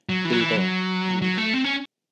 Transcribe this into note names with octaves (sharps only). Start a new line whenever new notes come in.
F#3
E3
F#3
E3
F#3
F#3
A3
C4
C#4